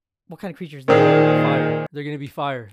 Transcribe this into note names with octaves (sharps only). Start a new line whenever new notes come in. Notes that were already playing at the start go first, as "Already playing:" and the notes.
A#2 D#3 G#4 A#4 C5 D5